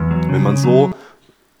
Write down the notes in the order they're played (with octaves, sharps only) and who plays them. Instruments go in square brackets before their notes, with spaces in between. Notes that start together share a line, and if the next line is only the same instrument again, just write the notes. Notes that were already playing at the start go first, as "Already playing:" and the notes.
Already playing: [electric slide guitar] E2
F#3
C#3
C#3
F#3